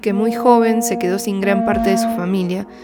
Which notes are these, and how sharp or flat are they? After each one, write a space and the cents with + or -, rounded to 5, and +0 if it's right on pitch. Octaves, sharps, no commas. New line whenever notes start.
A#3 +15
A#3 -35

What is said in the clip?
que muy joven se quedó sin gran parte de su familia,